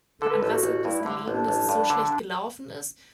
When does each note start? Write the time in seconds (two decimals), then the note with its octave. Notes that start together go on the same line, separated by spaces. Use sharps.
0.22 D3 A4
0.31 B4
0.41 A1 A4
0.54 F#4
0.63 A1
0.85 G2 E4
1.01 A3
1.06 D3
1.28 A1 D4
1.48 A1
1.69 G2
1.90 D3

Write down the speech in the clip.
An was hat es gelegen, dass es so schlecht gelaufen ist?